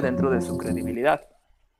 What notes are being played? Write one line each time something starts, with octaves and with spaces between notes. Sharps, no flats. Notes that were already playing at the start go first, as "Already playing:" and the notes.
F2 C#5
F2
F3
C3
F2